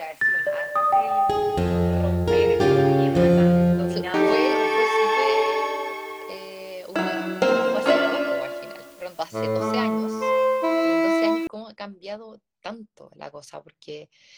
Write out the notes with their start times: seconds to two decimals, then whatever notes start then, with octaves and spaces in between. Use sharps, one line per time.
0.21 A6
0.47 D5
0.76 D#6
0.92 G5
1.30 G#4
1.57 F2
2.28 F4 G#4 A#4
2.60 C#3 C#4 F4 G4
3.15 F2 F3
4.14 D#4 G4 A4 C#6
6.96 F#3 E4
7.42 A#3 C4 C5
7.86 C#4 F4 D5 E5
9.34 A2
9.60 A3
10.21 C5
10.63 E4